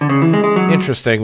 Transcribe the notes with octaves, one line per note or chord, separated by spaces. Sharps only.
D3
C#3
E3
G#3
G#3
F#3